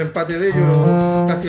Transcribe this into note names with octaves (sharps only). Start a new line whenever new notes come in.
D3
F3